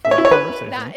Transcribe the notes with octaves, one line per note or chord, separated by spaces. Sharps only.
E5
C#5
E4
C#5
B4